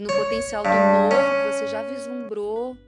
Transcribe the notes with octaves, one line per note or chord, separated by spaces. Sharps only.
C#5
G2
C#4